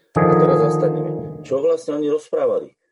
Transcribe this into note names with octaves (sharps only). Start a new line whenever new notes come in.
D3 D#3 F3 G#4